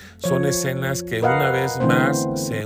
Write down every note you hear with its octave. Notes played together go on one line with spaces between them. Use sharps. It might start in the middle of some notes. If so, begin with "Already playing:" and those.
F3 C#5
A#4 B4 D#5 F5 F#5
D3 E3 A3 B3 C4 C5